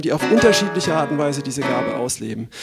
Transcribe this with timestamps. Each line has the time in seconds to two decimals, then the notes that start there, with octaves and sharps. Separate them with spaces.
0.20 F#3 A3 C4 D4 F#4
0.37 E3 F#3 B3 F#4 G#4 D5
0.83 C#3 A#3
1.61 E3 F#3 A3 C4 C#4